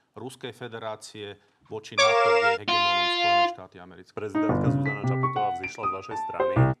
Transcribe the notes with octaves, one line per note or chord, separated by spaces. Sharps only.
A#4 C#5 F5 D6 E7
F4
D#4
G1
C#3
B6
C3
C#6
F#5
D7
D#6
A5
C5
C2